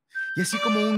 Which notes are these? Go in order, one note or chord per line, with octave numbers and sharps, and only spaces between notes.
G6
D5 D6 D7